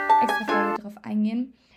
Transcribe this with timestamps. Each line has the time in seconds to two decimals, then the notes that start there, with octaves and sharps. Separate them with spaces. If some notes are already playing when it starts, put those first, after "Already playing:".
Already playing: D4 G4
0.10 A5
0.29 G#5
0.48 D4 F4 A4 G#5